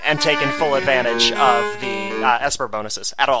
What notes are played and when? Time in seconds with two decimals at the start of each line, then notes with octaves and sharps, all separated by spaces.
0.17 D4
0.32 D4
0.58 D2
0.73 F#3
0.92 F#3
1.06 A#2
1.34 G#3
1.82 G3
2.10 A2